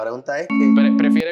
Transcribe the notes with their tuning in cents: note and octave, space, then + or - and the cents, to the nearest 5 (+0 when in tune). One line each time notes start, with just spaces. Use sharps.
A3 +0 C#4 +0